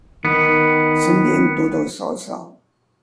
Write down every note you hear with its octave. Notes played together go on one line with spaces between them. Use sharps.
D#3 B3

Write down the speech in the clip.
身边多多少少